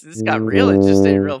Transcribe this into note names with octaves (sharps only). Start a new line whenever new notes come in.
A2
G2